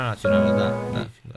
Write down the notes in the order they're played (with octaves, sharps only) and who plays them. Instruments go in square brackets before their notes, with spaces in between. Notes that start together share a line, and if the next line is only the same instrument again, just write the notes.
[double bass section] A#2 G#3 B3 [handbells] C#5 F6